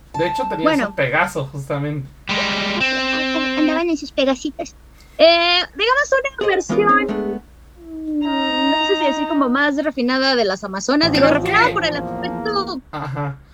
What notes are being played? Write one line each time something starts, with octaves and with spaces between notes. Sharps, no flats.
A5
G3 G#3
C4
G#4 A4 C5 D5 D#5
E3 G#3 B3 C#4 F4 A#4
C4 C#4 D#4
G#3 A3 B3 D4
D#4 A#5
A1 F3
E2 A#3